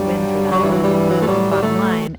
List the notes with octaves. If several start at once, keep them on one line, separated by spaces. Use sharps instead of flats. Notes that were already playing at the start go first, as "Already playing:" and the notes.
Already playing: G2 F#3 G3
F#3
G2 E3 G3
F#3
G3
G3
F#3
A3
A2 F#3 G3
G3
A3